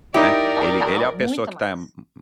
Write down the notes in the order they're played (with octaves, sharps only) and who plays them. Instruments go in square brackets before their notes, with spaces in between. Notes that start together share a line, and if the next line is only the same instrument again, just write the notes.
[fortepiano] D#4 E4 [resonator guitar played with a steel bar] G4 [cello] A#4 D5